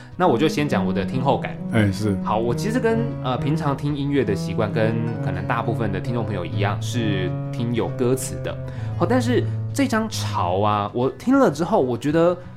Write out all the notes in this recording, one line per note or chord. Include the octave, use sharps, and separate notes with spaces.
G#3
F#3
E3
F#3
F#3
D#3
C#3
D#3
E3
D#3
C#3
C#3
C3
A2
C#3
C3
C3
A2
G#2